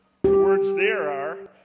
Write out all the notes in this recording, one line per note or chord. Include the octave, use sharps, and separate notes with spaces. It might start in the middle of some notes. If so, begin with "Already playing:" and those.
G4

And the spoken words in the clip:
the words there are